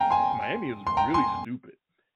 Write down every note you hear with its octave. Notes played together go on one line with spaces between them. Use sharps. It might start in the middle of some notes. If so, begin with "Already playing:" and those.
Already playing: F5 G5 G#5 A#5
G#5 C6
C6
G5 A#5
G#5 C6